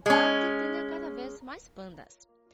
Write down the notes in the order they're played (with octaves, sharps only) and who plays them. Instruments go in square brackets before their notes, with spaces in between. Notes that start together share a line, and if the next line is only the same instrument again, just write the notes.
[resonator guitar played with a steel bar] G#3 C#4